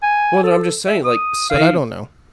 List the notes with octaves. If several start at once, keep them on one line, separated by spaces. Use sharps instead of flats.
G#5
A4
E5
D#6
F5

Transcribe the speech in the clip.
Well, no, I'm just saying, like, say But I don't know.